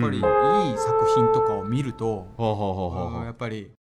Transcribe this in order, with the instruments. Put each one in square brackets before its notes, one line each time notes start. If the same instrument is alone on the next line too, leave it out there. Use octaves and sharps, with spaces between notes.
[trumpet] G#4 [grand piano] C5
[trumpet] A4